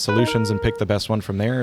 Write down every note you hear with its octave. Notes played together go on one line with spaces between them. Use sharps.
B4
D#4
A#4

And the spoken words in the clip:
solutions and pick the best one from there.